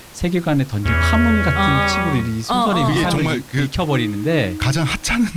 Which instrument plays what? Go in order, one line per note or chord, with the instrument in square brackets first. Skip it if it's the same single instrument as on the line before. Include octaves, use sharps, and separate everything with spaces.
[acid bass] E2 [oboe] C#4
[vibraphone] D#4